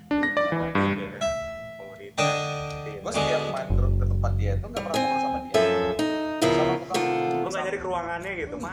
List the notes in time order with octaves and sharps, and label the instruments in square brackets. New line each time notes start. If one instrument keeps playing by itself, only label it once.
[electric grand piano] D4
A#6
D5
E3
G2
[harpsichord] E5
D3 D4 D#5 G5 A5
B2 D3 G#3
[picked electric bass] F#1
[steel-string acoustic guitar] G3
C4 G#5
F#2 F3 C#4 A4 E5
D#4
C#3 F3 B3 E4 F4 A#4
C3 D#3 F4 A4 F#5